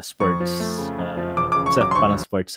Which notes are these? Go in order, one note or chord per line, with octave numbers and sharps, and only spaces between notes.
F2 C#6
F3
A3
C#3
F2
F3
E1 D6
D6
C#3
C#6
F#3
D6
C6
D2 C#6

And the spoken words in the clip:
sports, uh, sa parang sports